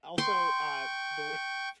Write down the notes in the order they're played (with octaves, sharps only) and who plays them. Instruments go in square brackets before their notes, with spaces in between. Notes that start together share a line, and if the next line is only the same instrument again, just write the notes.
[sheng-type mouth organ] G5 C#6 [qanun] C6